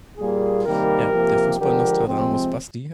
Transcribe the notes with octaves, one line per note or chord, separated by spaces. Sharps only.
A#2 G3 A#3 F4 G#4
C3 D#3 G3 A#3 G4 A#4
C3 F3 A#3
D3 F3 G#3 G4 A#4
C3 F3 G#3 C4